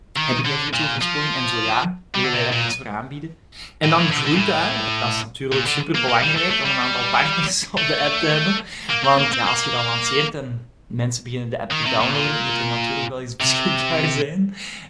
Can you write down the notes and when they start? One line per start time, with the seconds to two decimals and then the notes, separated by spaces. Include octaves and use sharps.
0.17 D#3
0.46 D3
0.74 A#2
1.02 F3
2.15 G3
2.24 D3
2.33 C3
2.52 A#2
3.84 A2
3.97 A2
4.11 D3
4.25 D3
4.33 A#2
4.39 A2
5.52 A#2
5.66 D3
5.95 A#3
6.08 A#3
6.22 G3
6.37 A3
6.50 A3
6.65 G3
7.77 A3
8.90 A#3
9.04 C4
9.19 A#3
9.33 C4
9.46 A#3
11.72 D#3
11.86 C3
12.00 A#2
12.14 A#2
13.41 C3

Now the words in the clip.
Heb jij voedselverspilling? En zo ja, willen wij daar iets voor aanbieden? En dan groeit dat. Dat is natuurlijk super belangrijk om een aantal partners op de app te hebben. Want ja, als je dan lanceert en mensen beginnen de app te downloaden, moet er natuurlijk wel iets beschikbaar zijn.